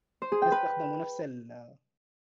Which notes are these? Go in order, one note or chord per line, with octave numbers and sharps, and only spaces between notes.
C5
G#4
G5
B4